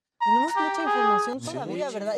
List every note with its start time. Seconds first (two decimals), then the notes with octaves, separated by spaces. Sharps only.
0.21 A#5
0.56 G4
0.87 G#4